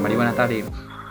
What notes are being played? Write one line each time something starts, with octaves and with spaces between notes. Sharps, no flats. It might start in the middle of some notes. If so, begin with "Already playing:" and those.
Already playing: D3 G3 A#3 D4 C5
C#5
C5